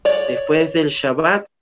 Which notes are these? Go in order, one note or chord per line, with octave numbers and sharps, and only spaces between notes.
C#5 D5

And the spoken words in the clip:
Después del Shabbat